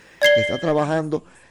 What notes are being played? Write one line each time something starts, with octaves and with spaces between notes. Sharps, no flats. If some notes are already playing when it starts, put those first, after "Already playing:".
D5 G#6 C7 G7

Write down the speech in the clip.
Está trabajando